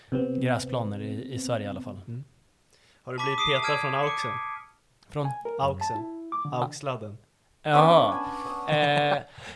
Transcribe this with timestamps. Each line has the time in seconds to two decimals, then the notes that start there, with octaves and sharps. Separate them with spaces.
0.12 C3 B3 C4
3.18 A5 B5 D6 B6
3.38 D#6 C7 D7 D#7
3.62 A5 D#6 F6 G#6 D7
4.03 D6 C#7
5.25 G#5
5.45 A#4
5.63 F#2
5.81 A5
5.95 E4
6.32 D6
6.45 D3
7.73 B3 C#4 D4 B5
8.12 G#5
8.46 D#6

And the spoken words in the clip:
gräsplaner i, i Sverige i alla fall. Har du blivit petad från Auxen? Från? Auxen? Auxladden? Jaha. Eh,